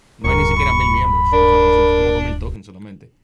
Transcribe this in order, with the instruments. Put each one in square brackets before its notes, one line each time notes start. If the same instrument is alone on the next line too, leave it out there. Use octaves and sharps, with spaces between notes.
[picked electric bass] D1 G2 [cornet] A#4 [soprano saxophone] C#6
[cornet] B5
[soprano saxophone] D4 [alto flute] A#4